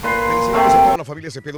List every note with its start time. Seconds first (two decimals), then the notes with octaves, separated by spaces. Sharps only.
0.03 A#2 B4 C6
0.53 C3 A3 C4